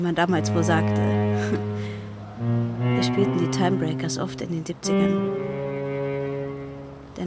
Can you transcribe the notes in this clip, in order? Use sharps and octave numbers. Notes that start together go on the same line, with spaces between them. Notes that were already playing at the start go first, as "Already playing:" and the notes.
G#2
A#2
B2
C3
G3
C#3